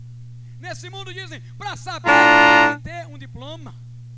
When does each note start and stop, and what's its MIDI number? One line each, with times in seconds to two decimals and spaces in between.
2.06 2.67 45
2.06 2.67 62
2.06 2.67 65
2.06 2.67 82